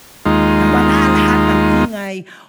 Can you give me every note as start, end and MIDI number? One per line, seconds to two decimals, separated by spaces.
0.26 1.85 39
0.26 1.85 56
0.26 1.85 63
0.26 1.85 65